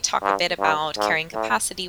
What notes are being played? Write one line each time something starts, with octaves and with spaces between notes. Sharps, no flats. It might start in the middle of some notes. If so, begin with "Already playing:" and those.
G2
G2
G#2
A2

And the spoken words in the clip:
talk a bit about carrying capacity,